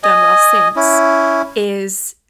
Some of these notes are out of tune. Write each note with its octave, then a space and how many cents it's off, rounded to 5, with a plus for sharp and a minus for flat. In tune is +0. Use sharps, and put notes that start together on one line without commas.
D#5 -10 G#5 +0
C#4 +10 E4 +0